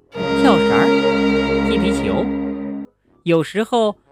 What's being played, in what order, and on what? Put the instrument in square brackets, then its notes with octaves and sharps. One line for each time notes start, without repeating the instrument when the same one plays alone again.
[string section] C#2 [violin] A#4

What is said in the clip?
跳绳、踢皮球。有时候，